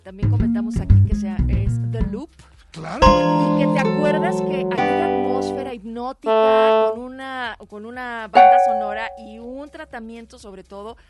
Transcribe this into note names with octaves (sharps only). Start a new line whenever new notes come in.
G#2
A#3
F#2
G2
G#3
B1
G#2
A#2
G3
E3 G#3 D4 F4 C5 A#5 C6
F#3 A4
G2 B3 G4
A3
C#5 F#5 G5